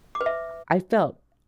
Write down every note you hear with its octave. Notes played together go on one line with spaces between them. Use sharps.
D6
B4
E5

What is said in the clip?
I felt